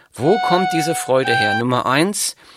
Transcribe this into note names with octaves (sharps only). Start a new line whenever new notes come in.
F#5
G5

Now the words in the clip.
Wo kommt diese Freude her? Nummer eins,